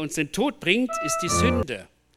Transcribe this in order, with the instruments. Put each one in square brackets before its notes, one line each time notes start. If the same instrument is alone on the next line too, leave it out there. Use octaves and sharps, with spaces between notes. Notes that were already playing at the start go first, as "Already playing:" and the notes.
[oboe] E5
[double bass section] F2 [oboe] D5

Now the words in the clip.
uns den Tod bringt, ist die Sünde.